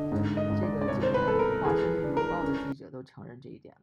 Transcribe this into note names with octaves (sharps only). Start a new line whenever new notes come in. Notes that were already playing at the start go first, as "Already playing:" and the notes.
Already playing: D3 D#5
G#2
D#5
G#2
D5
D5
C2 C#5
C5
B4
B3 A4
A#4
E3 G#4
D4
A#4
C#4